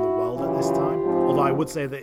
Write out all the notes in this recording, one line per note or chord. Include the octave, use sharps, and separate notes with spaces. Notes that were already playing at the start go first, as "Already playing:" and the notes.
Already playing: E4 F#4
F#2 C#3 E3 F4 G4
G#2 F3 G#3 C4